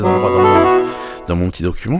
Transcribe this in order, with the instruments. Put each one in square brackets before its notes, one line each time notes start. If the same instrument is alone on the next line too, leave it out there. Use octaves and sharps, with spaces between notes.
[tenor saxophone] B2 [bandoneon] F#3
[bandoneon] F#4
A4
E4
F#4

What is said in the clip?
endroit dans mon, dans mon petit document.